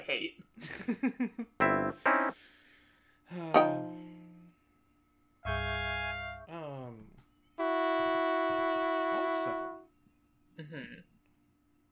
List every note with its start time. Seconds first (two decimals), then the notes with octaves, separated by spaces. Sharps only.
1.60 G1 C4 E4 E5
2.06 C4 C#4 D#4 E4
3.54 F3 D#4 G5
5.45 C2 G2 G#4 E5 F5 G#5 C#6 G6
7.60 E4 F#4